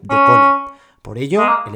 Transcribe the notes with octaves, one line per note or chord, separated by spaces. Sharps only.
C#4
G#3
A#3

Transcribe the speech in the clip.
de cole. Por ello, el